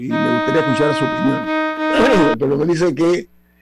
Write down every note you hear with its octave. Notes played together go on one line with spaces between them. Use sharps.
D#4
D#4
D#4